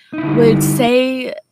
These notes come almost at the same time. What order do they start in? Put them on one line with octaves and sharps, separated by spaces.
D#4 E4 D3 G3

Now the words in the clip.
would say